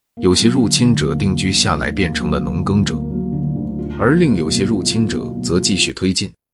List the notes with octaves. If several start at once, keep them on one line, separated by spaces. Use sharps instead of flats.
A#3
F#3
D3
D2
A#3
F#3
D3
D2
A#3
F#3
D3
D2
A#3
F#3
D3
D2
F4
A#3
B2
B1
F4
A#3
B2
B1
F4